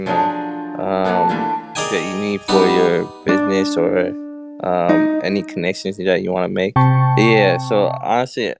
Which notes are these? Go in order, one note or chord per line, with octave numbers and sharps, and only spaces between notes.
F3 F#3 A3 D4 F4 G#4
F#3 A#3 F4 A4 B4 A5
E3 A3 A#3 D4 F4
G#4 A#4 D5 D#5 G5 G#5
G3 B3 D4 D#4
D4
D#4
C3 G5 A5 C#6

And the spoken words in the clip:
know um, that you need for your business or um, any connections that you want to make. Yeah. So honestly,